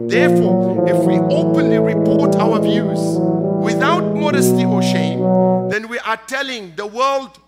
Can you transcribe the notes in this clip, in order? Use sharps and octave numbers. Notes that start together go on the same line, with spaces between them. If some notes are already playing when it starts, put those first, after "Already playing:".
Already playing: A#2
F3
F#3
A2 E3 F3
F#3
F#3
A3
G#3
G3
A2 E3 G#3
G3
F#3
G3
G#3
B2 F#3
F#3